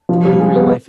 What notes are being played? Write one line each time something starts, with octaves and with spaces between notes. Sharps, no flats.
F3
G3
G#3
B3